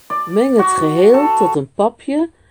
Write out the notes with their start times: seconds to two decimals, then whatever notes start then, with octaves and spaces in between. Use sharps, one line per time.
0.10 D5
0.59 F#4
1.14 A4